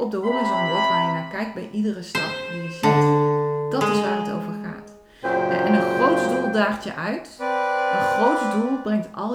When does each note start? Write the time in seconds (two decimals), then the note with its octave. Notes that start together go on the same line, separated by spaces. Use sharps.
0.24 C3 B5
2.15 C5
2.83 D3
3.81 G#3
5.24 F#2 A#2 C#3 C5 G5
7.40 C4 B4 D5